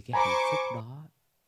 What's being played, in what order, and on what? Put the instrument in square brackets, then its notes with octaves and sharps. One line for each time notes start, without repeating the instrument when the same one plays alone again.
[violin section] C5 C#6 D6 [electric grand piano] G#5 A#5 B5